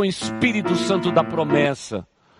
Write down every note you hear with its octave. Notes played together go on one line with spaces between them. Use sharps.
A2
F3 A#3 E4
A2
F3 A#3 E4